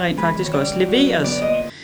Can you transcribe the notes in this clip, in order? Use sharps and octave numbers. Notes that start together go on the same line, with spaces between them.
G#3 B4
D#2
C#5
G3 D5
G#2
F#3
F#2
B3 D5
A#2 D#5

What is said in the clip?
rent faktisk også leveres.